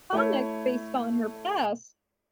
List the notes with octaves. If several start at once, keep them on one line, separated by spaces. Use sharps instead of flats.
A3 E4 C#5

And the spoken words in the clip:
comic based on her past,